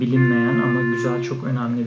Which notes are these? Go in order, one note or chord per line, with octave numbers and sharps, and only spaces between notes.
F4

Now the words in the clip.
bilinmeyen ama güzel çok önemli